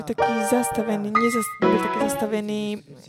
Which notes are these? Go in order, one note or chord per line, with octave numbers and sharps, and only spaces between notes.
A#4 D5 G5
D#6 B6 C7
F#3 E4 B4
C#4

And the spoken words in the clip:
takí zastavení, nezas, neboli takí zastavení,